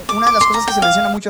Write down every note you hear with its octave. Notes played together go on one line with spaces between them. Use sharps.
D6
D6
C6
A#5
G5
F5